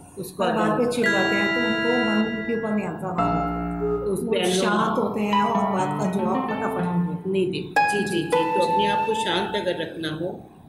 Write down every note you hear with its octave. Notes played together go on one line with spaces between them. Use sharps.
E4 F6 G#6 B6
A#1 F5 E6
G#4
B5
G3
D3
F#3
A3
C4
A4
F3
G#5
B4 A5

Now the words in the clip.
उसको बात पे चिढ़ जाते हैं तो उनको मन के ऊपर नियंत्रण आ जाता है। उस वो पे अनुलोम- शांत होते हैं और बात का जवाब फटाफट नहीं देते। नहीं दे जी जी जी। तो अपने आप को शांत अगर रखना हो